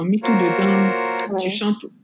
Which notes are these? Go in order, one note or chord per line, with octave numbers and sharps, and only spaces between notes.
A#3 F4 F#4 A#4 C5 C#5